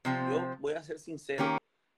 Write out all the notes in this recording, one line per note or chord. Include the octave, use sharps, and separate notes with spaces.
C3 F3 C4
D#3 A#3 C#4 G4 A#4